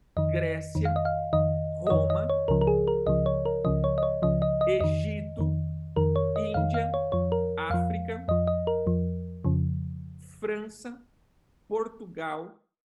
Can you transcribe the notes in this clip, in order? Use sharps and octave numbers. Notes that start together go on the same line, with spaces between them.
F2 D#3 D#5
F2 D#3
F5
D#5
F5
F2 D#3 D#5
D#5
F2 D#3 C#5
D#5
C#5
C#2 C#3 F3 A#4
A#4
G#4
A#4
C#2 C#3 F3 D#5
C#5
A#4
C#2 C#3 F3 D#5
C#5
D#5
C#5
C#2 C#3 F3 D#5
D#5
D#5
F2 D#3 D#5
F2 D#3
F2 D#3 A#4
C#5
D#5
F2 D#3 F5
F5
C#5
F2 F3 C#5
A#4
F2 F3 F5
F2 F3 D#5
D#5
A#4
F2 F3
F2 C#3 F3